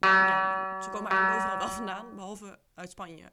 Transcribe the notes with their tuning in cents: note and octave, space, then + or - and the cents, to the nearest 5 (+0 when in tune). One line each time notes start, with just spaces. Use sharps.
F#3 +45
F#3 +45